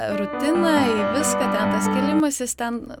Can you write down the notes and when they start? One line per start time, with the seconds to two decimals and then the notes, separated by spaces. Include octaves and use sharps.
0.11 D4
0.33 B3
0.55 G3
0.77 G2
0.98 D4
1.20 B3
1.42 G3
1.63 G2
1.85 A4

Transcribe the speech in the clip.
rutiną, į viską, ten tas kelimasis, ten